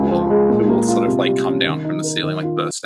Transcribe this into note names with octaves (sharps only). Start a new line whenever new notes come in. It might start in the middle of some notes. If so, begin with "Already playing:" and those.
Already playing: C#2
F3
G#3
A#2
A#3
F4
C3
G3
C#4
D#3
D#4
A#4
D#3
F4